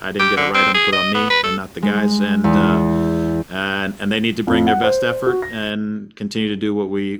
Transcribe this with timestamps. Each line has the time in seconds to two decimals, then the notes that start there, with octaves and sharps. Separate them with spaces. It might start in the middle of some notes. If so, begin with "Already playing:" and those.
0.19 G4
0.37 D3
0.54 C4
0.74 G#4
0.92 D#5
1.14 B3
1.30 B4
1.43 A4
1.83 G#3
2.44 E2
4.47 F2
4.67 F#5
4.83 C5
5.26 F#4
5.42 A#6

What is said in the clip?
I didn't get it right. I'm put on me and not the guys. And uh, and and they need to bring their best effort and continue to do what we